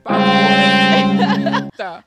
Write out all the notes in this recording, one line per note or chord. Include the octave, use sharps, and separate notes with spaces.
C#2 G3 C4